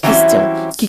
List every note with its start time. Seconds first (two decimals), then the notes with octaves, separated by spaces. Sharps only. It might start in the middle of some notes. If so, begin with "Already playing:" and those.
0.03 E3 F#3 G3 C4 C#4 E4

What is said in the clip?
questions, qui